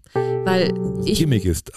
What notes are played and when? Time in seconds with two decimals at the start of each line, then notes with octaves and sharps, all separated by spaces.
0.15 B2 G4 A4
0.51 F#3
0.85 C#2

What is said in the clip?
Weil Was ein ich, Gimmick ist.